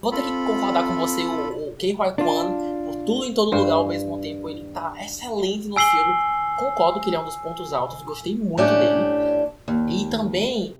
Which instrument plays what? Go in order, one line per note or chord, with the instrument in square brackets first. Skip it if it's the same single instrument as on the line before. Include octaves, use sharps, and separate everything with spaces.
[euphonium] C4 [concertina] F4 A4 B5
[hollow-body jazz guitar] D4 F4
[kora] G2 C5
[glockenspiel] G#5 E6 C7 F#7 G7
[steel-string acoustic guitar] A2 C#4 D4 G4
D#2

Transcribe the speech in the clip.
vou ter que concordar com você, o, o Huai Kwan, por tudo em todo lugar ao mesmo tempo, ele tá excelente no filme. Concordo que ele é um dos pontos altos, gostei muito dele. E também,